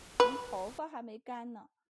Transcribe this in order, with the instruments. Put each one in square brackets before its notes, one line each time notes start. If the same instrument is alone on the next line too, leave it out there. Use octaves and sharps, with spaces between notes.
[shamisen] B4